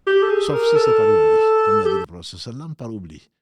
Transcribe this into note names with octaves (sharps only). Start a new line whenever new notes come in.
G4
A4
G#4
A#4
A4
G4